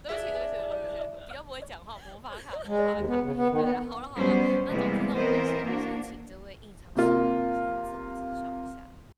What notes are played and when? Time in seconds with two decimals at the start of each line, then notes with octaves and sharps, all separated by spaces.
0.09 D4 E4 G#4 E5
2.67 G#3
2.94 D#2
3.07 B3
3.23 C#3
3.37 B3
3.50 D#3
3.62 B3
4.17 F#3 G3 B3 C#4 C5
4.69 C3 E3 G3 G#3 A#3 B3
5.16 E3 B3 C4 A#4 C5 D#5
5.64 A#3 D4 F#4
6.95 C3 A#3 F4